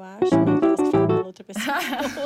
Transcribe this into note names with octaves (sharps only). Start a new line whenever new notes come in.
F#4
A2 E3 G3 C#4 E4
D4 F#4
E4 G4
D4 F#4
A2 E3 G3 E4 G4
F#4 A4